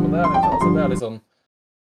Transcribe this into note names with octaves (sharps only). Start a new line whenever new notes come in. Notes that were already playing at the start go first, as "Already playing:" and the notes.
Already playing: G2 D3 F3
C6
G5
A5
A#5
G2 D3 F3 C6